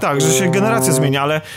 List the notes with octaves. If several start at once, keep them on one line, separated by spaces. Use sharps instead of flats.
C3